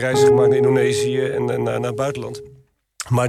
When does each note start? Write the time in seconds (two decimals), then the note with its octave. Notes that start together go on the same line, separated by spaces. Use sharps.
0.13 C3 G#4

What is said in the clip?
reizen gemaakt naar Indonesië en, en naar, naar het buitenland. Maar